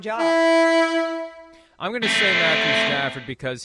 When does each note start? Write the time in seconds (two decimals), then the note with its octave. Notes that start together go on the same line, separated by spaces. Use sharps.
0.18 E4
2.02 A3 C4